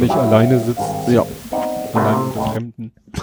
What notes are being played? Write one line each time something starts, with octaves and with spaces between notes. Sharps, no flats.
G2 F#3 E4 G4 G5
G#1 G2 C4 F5
B3 C4 D#4 D5 F#5
C3 A3 A#3 D4 F#4 B4
C3
C#2 A2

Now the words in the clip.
nicht alleine sitzt, ja. allein unter Fremden.